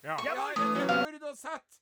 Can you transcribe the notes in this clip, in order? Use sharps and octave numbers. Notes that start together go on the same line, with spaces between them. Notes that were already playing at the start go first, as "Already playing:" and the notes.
C#6
E3 A3 D#6
E3 F#3 C#4
C3 B3 C#4 F5